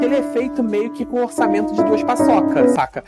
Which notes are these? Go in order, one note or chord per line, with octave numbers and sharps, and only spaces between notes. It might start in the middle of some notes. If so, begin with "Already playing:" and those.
Already playing: D4 E4
D#4 F4
D4 E4
C#4 D#4
B3 C#4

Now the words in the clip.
Ele é feito meio que com orçamento de duas paçoca, saca?